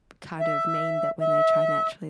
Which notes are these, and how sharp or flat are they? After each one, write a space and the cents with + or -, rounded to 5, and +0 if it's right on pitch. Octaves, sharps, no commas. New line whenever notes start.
E5 +5
E5 -30